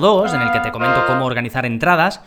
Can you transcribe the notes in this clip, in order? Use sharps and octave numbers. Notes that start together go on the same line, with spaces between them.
B3 F5
F4 A#4 C5 D#5 F5